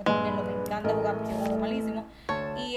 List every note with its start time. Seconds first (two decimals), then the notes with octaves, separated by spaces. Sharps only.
0.06 A#1 G2 G#3 B4 G#5
0.84 A1 A3 A#4 D#5
2.29 D2 C#5 A5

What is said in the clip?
admitirlo, me encanta jugar, pero yo juego malísimo. Y